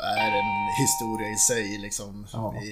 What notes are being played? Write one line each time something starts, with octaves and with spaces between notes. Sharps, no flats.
G5 A#5